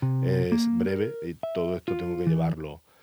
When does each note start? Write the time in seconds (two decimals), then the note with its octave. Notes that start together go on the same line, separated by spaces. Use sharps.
0.02 C3
0.52 A#3
0.86 A#4
1.43 E5
1.88 F4
2.27 E3